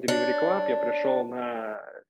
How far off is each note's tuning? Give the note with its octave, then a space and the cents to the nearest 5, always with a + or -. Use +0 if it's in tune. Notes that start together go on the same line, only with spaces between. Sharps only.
D4 +0 C#5 +10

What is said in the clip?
Delivery Club, я пришел на